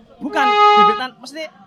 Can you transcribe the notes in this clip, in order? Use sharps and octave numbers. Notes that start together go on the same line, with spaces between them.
G#4